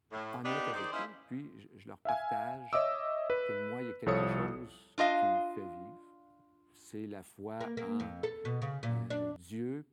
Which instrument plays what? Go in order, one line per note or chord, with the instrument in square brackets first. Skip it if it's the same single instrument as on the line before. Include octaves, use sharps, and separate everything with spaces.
[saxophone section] A2
A#3 B3 D4 D#4 G4
D#3 D#4 G#4 C5 D5
A#3 C#4 D#4 E4 C5 E5
[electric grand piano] E5 F5 G#5
C#5 D#5 E5 D6 E6
B4
C2 F3 A4 C#5 D#6 C#7
[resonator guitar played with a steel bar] D4 F4 D#5 F5
[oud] A#3
A#3
F2
A4
B2
C#3
A#2
D4